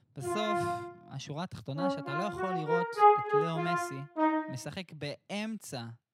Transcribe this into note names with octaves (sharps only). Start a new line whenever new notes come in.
F4
C#4
F4
F#4
A#4
G#4
G#4
F4
D#4